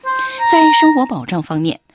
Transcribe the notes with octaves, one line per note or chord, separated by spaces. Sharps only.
C5
A#5